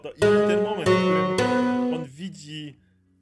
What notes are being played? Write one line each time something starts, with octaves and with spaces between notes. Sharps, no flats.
G#3
F#3
B3